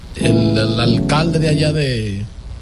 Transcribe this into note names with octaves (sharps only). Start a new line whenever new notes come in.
C#2 C#3 E3 B3
E2 C#3 F#3 A3 C#4
F#1 F#2 E3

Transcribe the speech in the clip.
el, el alcalde de allá de.